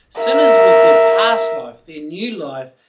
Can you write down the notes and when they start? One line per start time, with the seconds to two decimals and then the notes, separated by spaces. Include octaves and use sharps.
0.22 A#4 E5